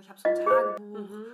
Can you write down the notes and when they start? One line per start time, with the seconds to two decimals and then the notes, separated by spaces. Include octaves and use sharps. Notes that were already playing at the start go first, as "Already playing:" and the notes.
0.25 F4 D#5
0.46 G#4 C5